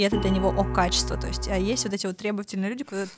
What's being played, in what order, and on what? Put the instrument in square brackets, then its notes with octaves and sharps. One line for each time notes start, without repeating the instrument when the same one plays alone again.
[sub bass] A#1 [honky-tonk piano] B2 G#4 F#7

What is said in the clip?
это для него ок качество, то есть а есть вот эти вот требовательные люди, когда